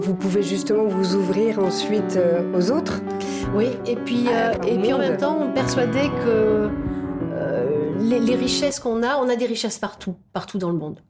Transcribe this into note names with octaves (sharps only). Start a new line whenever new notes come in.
F#3
D3
C#4
D3
A3
A4
D4
D3
A3
G4
D4
F#3
F#3
D4
A3
G2
G3
G4
C#4
B2
G3
F#4
C#4
C#3
B3
F#3
F#4
F#3
G3
E4
C#4
B2
E3
F#2
B3
F#2
D3
C#4
F#3
E2
E3
C#3
G3
C#3
C#3
C#4
F#3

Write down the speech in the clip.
vous pouvez justement vous ouvrir ensuite euh, aux autres. Oui, et puis, euh, et puis en même temps persuader que euh, les, les, richesses qu'on a, on a des richesses partout, partout dans le monde,